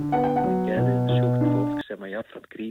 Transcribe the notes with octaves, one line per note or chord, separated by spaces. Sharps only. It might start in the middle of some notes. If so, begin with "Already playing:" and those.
Already playing: D3
B3 F#5
G5
F#5
F#3
B2
B2
D4